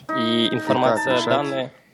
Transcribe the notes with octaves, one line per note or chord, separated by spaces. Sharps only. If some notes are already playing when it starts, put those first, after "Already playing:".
D#4
A#5
A5
E4